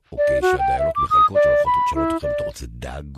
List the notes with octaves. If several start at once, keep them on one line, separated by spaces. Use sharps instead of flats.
D5
F#4
G5
E5
D6
D#6
D5
B5
E4
D5